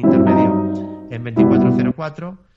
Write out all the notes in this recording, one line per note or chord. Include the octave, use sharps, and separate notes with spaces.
G2 F#3 C4 E4
D#4
C2 B2 G3 B3 E4